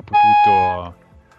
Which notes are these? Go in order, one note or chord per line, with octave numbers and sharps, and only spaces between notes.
G#5